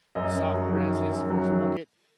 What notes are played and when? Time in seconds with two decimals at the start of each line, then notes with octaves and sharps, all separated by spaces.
0.15 F#2 D#5
0.35 F#2
0.54 F#3
0.73 D#3
0.92 F#2
1.12 F#2
1.30 F#3
1.49 D#3